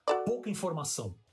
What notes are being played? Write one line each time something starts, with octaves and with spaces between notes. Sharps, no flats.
F#4 A4 D5